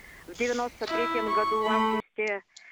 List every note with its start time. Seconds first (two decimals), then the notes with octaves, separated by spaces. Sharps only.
0.86 E4
1.28 C#6
1.63 A3 B5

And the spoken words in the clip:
в 93-м году в августе.